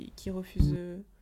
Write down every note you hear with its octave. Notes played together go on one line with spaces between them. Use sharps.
D3